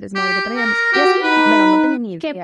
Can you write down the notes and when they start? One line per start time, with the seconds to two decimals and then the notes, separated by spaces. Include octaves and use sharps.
0.15 G4
0.57 A#4
0.93 F#4 G4
1.23 D#4 B4